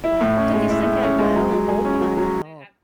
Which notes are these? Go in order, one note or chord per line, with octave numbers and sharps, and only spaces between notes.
E4
A2
C#4
G#3
E4
A2
C#4
G#3
F#3
F#3
G#4
C#4
F#3
F#3